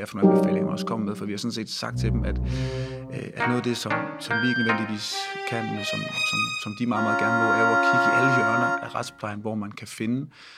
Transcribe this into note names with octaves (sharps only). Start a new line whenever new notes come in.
F#3 G3 D#4 G4 A#4
B1
C3
A#3 D#4 F#4
D#3 C#4 D4
A#3 G6
C4 D#4 F4
G4
D#5
D#6
C#4 F4 A#5